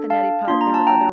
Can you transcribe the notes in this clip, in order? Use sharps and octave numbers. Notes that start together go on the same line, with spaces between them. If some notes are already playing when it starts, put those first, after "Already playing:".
Already playing: D4 A4
F5 A5
A#3 D4 F4 C6
A#5
A5
G5 A#5